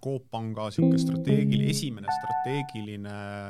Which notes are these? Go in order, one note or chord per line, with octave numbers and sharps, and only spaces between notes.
E3 C4
C#3 G#3
F#5 A5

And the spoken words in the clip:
Coop Panga niisugune strateegil-, esimene strateegiline